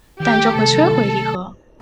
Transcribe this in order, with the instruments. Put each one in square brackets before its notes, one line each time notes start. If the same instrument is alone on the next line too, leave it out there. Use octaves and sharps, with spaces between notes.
[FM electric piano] D#3 [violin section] G4
[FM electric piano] A3
[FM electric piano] C3 [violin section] A4
[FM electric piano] F#3
D#3
A3